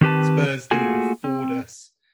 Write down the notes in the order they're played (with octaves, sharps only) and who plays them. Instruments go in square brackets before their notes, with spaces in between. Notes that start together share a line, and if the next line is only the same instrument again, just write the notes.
[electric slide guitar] D#3 C4 G4 B4 A5
A3 A#3 F4 F#4 G#4 G#5
C4